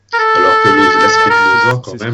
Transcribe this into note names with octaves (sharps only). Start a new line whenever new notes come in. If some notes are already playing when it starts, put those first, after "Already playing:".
A#4
A4
A#4